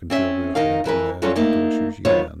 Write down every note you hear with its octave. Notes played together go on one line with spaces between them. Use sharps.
C4 C#4 E5
D#3 D#4 A#4 F5
F2 E3 A#4 B4
F#3 G3 C#4 F4 A4 C#5
A3 A#3 D#4
D#3 F#3 B3 F4 C5 C#5